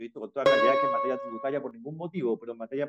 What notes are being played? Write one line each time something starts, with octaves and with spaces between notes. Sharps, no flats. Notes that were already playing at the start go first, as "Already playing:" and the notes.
C#5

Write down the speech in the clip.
he visto con toda calidad que en materia tributaria por ningún motivo, pero en materia